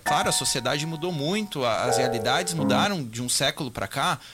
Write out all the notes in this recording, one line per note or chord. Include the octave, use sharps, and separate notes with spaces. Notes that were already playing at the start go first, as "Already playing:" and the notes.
F#5 A#5 A6
A4 A#4 C#5 E5 F#5 G5
G#2 C#3